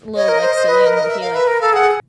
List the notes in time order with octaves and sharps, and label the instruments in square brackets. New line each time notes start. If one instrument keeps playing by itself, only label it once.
[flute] C#5 [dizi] D#5
[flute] A#4
C5
C5
B4
A#4
[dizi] D#5
[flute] A#4
[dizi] E5
[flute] A#4 [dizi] F5
[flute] B4 [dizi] E5
[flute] A#4
[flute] A4 [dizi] F5
[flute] G#4 [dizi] F#5